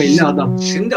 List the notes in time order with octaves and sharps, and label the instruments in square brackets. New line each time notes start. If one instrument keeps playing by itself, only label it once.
[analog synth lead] F#3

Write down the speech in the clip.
50 adam. Şimdi